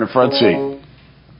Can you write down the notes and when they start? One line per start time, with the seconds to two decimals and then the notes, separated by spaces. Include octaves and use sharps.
0.21 C#3
0.32 C#4
0.42 G#3
0.53 C#3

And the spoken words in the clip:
the front seat.